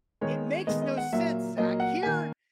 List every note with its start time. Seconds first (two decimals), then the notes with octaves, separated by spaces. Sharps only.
0.21 D#3 G#3 B3 C#5
0.67 D#3 G#3 B3 D#5
0.82 D#5
0.98 F#5
1.13 A#2 F#3 A#3 E5
1.57 A#2 F#3 A#3 D#5
1.80 F#5
2.03 D#3 A#3 G#5